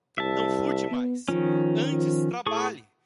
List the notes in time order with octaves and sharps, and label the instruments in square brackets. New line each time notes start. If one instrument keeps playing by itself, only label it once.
[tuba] C2 [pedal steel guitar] E5 A5
[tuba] B3
[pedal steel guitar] D#3 C#4 [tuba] F3
[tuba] F3
[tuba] A2 [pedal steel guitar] G#4 A4 C#6